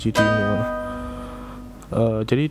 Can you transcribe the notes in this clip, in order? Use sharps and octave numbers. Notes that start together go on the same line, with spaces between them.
B3 D#5 G5